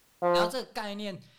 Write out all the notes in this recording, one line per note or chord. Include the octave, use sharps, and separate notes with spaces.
F3